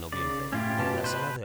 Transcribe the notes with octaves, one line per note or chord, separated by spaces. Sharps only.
C#3 D5
A2 C#4 F4 G4
B2 A5
B4 C5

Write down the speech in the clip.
noviembre, la sala de